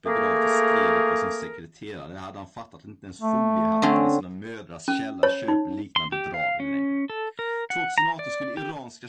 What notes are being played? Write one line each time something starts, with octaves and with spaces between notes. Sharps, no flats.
A3 A#3 G#4 A#4
A3
D3 C4 C#4
C#4
C#5
D#4
C6
G4
F5
C#4
A4
A#4
F#5
A#5
D5
G4